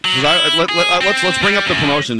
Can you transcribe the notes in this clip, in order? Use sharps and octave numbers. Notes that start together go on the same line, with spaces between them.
F#3
E4
G#4
C4
G3
F#2